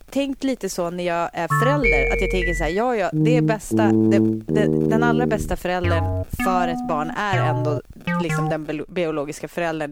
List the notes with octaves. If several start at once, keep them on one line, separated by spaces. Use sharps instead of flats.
D3 C#6 E6 A6
F1 A#4 C#7 D7
B6
D#3
A2
D#2
F#2
B3
B2
F3
D#3